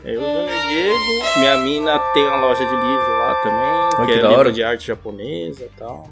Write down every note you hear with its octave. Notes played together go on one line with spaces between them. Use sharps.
D4
A#4
C6
E5
C5 A5 D6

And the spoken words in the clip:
Eu, o Júnior Diego. Minha mina tem uma loja de livro lá também, Olha que que é da livro hora. de arte japonesa e tal.